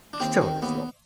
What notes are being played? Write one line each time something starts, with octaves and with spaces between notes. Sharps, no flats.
D4
D#2 C4
D#3
D#2 B3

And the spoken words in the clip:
来ちゃうんですよ。